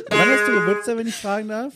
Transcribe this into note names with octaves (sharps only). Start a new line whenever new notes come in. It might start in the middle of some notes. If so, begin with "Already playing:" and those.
G#3